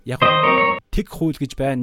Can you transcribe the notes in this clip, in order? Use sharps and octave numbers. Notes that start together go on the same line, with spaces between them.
D#3 C5 D#5
F#3 C4 A#4 C#5
C#5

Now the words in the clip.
Яг тэг хууль гэж байна.